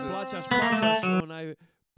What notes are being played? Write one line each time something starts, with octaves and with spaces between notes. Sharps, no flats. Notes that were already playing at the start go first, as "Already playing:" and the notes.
Already playing: C4
B3
A#3
A3
A3
F#3